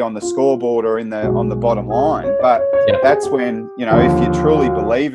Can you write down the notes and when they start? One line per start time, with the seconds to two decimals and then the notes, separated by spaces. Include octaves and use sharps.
0.22 F4
1.22 B1 B2 G#3 F#4
1.90 G#4
2.24 C#5
2.39 D5
2.57 C#5
2.73 C#5
2.90 C5
3.02 G4
3.06 G#4
3.23 G4
3.91 D#2 D3 F3
4.56 F#4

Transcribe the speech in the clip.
on the scoreboard or in the on the bottom line. But yep. that's when you know if you truly believe